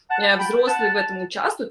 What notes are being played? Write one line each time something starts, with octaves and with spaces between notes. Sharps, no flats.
F#5 A5
G5 B5
F#5 A5